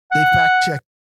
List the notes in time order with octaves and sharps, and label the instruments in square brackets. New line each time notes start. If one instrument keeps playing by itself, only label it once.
[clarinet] F#5